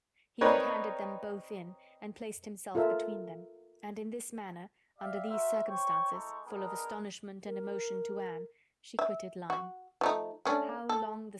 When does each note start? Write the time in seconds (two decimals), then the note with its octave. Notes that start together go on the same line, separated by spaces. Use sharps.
0.41 C4 D#4 A#4 B4 C#5 D5
2.75 F4 A4 A#4 E5
4.99 G4 D5 E5 F5
5.30 F#4 A#4 C5 E5
5.67 C5 C#5 G5 C#6
6.12 G#3 E4 A4 C5 A#5 C#6
6.46 B3 D4 D#4 G#4 A#4
7.46 A#4
8.99 E5
9.50 F#4
10.01 F3 A3 D#4
10.45 A3 C#4 D4
10.89 A4